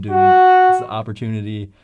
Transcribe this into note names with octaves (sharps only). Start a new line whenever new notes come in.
F#4